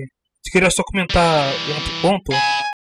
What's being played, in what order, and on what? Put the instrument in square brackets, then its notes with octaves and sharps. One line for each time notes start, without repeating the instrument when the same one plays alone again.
[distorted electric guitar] E3 G3
[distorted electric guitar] F5 B5 [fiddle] G#5